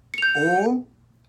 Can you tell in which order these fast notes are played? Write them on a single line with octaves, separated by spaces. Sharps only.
C#7 F7 G6